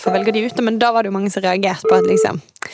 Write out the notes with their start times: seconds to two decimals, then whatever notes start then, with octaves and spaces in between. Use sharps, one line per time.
0.06 A#4 F5 F#5
1.85 A4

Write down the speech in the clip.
for å velge de ut, men da var det jo mange som reagerte på at, liksom,